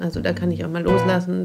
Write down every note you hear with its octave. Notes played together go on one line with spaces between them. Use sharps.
G2 A#3
E2 A#2 F3 B3 B4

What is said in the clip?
Also da kann ich auch mal loslassen.